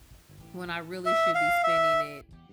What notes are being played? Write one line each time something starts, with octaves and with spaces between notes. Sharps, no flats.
E5
F5
E5